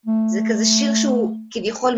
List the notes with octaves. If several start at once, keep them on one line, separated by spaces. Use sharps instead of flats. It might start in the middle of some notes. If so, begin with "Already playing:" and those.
A3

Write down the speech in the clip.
זה כזה שיר שהוא כביכול